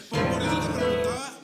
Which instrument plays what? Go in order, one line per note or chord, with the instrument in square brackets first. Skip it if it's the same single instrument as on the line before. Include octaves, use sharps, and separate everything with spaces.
[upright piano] E1 [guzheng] A2 F3 [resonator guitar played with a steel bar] G3 A3 F4
[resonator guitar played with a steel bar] D3 D#3 A3
[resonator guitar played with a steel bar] A3 B3 E4 [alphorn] B4